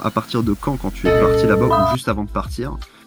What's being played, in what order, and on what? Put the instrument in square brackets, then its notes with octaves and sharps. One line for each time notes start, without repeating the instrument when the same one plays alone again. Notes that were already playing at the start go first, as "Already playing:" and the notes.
[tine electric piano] C2 A#2 C#4 [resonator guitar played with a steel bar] A4 D#5 [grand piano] A6 C#7 F#7
[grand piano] E5 F5 [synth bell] B5 D#6